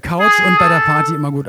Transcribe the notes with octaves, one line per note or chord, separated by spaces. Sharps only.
G#4
A4